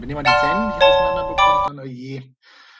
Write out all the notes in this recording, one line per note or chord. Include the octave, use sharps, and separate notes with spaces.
D5 F#5 A5 C6 F6
C#5 F#5 A5 C6
D5 G5 B5 D6